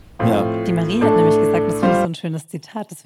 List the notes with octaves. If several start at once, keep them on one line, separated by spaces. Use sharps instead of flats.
A2 F3 C4 F4
A2 A3 D4 A4
G3 F4 C5